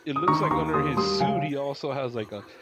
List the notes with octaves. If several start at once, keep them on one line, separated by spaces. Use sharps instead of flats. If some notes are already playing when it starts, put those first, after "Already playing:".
D#6
D#3 A#5 C#6
C6
D#2 A#5 C#6
D#2 C6 D#6
G3 C6 D#6
C#3 F5 G#5